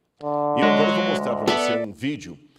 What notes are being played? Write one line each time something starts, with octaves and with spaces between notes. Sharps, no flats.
D3
G#3 F#4 C#5
D2
B3 A4 D5 E5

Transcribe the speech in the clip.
E agora eu vou mostrar para você um vídeo